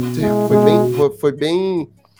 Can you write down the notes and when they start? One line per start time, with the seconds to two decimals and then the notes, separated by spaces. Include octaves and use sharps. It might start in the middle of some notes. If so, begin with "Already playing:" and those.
Already playing: B2
0.20 G#3 E4
0.50 B2 G#3
0.80 F#4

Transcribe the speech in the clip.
foi bem, foi bem